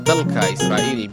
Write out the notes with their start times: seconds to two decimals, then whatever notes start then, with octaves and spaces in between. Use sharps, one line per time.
0.06 C3 A#4
0.24 F3 G#3 C#4
0.42 C#3 A#4
0.59 F#3 C4 F4 G#4 A#4
0.77 A#3 G#4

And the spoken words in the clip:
dalka israa'iil